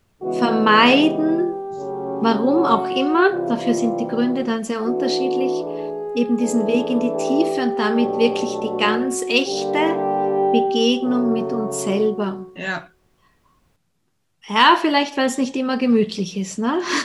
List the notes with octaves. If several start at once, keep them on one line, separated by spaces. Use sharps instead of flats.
C#3 E3 G#3 B3 F#4
G#4
G4
C#3 F#3 A3 C#4
F#4
C3 E3 G3 F4
F#4
E3 A3 D4 F#4
G#4
E3 A3 D4
G4
B2 F#3 A3 D4
F#4
D3 G3 A#3 G4
C#3 F#3 A3 F#4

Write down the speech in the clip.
vermeiden, warum auch immer, dafür sind die Gründe dann sehr unterschiedlich, eben diesen Weg in die Tiefe und damit wirklich die ganz echte Begegnung mit uns selber. Ja. Ja, vielleicht, weil es nicht immer gemütlich ist, ne?